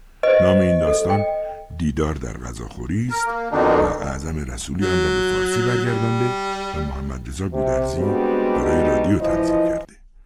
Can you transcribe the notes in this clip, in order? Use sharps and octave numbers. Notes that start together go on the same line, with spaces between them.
B4 C5 D#5
A4
G5
A#4
A#3
F2 B2 D3 D#3 D4 D#4
F#3
G3
C3
G3 G#3 B3 C4 D4 F#4
G3 G#3 B3 D4 D#4 F#4
E3 F3 E4 D#5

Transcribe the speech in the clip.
نام این داستان دیدار در غذاخوری است و اعظم رسولی آن را به فارسی برگردانده و محمد رضا گودرزی برای رادیو تنظیم کرده.